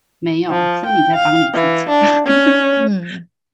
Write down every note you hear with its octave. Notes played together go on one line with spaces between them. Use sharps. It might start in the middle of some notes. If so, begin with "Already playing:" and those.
F3
G5
F5
E3
D4
C#4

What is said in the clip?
没有，是你在帮你自己。嗯，